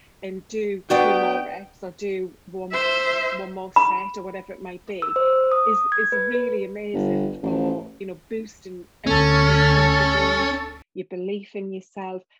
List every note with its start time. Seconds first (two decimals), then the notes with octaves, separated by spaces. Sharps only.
0.90 B3 D4 F#4 G5
2.71 C5 E5
3.76 B5
5.02 E6
5.16 C5
5.52 D#6
5.92 G#6
6.12 B4
6.35 B4
6.94 G1
7.43 A1
9.07 D2 C#4 A4